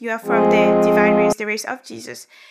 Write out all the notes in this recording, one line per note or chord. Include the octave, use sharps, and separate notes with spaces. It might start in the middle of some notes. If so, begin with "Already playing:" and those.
F3 G#3 C4 F4 G#4